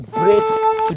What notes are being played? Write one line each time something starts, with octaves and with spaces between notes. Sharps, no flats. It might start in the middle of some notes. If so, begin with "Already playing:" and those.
A4